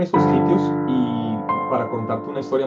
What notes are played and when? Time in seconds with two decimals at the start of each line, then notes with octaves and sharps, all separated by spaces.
0.14 G2 D3 F3 B5
1.49 C6